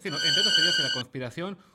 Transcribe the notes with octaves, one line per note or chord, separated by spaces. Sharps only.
F#6 G6